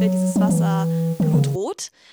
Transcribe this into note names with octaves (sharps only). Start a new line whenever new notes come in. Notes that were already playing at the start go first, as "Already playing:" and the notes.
Already playing: F#3
F#3
E3
D#3
C#3